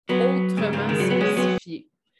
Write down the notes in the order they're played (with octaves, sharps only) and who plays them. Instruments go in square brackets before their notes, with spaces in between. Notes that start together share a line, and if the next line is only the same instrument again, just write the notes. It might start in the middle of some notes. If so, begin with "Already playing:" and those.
[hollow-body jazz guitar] F#3 B3
G#2 C#3
G#2 C#3
D#3 G#3
C#3 F#3
F#3 B3
G#3 C#4
F#3 B3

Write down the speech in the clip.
autrement spécifiés.